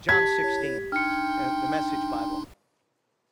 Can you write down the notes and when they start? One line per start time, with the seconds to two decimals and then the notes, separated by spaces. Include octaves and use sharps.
0.09 G4 A5 G#6 B6
0.43 E4 C#5
0.92 D4 D#4 G5 C6 F6 C#7